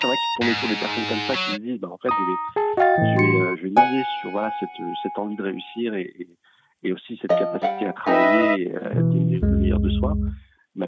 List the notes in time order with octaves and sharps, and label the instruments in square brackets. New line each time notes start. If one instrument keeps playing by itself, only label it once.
[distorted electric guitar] A#5
G#2
F#3
[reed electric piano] A#5 D#6
G#4 A5
[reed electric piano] F#4 F5 [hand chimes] D#5 G5 A6
[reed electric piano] A2 E3
[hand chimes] F#4 C6 C#7
[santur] F#5 G#5
[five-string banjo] F3 D#5
G3 F5 F#5
[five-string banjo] C4 D#4 G#5 [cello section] B4 D#5 E5
[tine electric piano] B2 E3
C2 F2 G#3